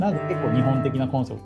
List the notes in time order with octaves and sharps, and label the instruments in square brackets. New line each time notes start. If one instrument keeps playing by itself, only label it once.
[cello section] D3 D#3 [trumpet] E5